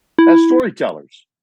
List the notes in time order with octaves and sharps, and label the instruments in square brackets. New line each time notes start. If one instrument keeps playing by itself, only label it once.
[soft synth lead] E4